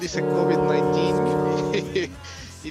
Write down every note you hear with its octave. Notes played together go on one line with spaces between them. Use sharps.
D3 F#3 A#4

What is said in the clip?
dice COVID-19 y,